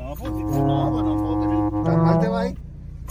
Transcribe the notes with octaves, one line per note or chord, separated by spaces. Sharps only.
G#2
C#3
G#2
A#2 E3
F#3